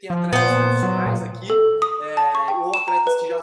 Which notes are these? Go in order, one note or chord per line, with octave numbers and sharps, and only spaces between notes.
F3
A#2 B3 C5
F#3
A#2
A4
D#6
A5
C#6
G5
E7
A#5
B4